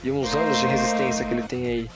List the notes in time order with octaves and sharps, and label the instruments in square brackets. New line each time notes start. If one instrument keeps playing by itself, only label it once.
[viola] A3 D#4 [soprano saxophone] A#3 [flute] C5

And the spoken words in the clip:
E uns anos de resistência que ele tem aí.